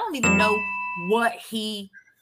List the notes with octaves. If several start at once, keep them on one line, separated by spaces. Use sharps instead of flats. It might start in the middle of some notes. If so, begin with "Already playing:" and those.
F2 G3 E7
B5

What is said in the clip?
I don't even know what he,